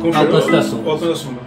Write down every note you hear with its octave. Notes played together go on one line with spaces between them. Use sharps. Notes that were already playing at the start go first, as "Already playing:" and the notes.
Already playing: E4
G#3 D4
G#3 C4 E4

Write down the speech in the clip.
Como Alcance da sombra. O Alcance da sombra,